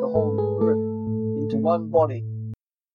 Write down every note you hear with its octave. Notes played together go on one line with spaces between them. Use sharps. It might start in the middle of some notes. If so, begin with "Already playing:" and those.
Already playing: A3 B4
G#2 A4
G#4
A3 A4
A2
A3
A2